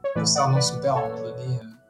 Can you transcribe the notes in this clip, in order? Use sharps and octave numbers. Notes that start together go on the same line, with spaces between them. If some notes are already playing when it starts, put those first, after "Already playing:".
C#5
A2 E3 A3 B4 D5
D5 F#5
B4 D5
A4 C#5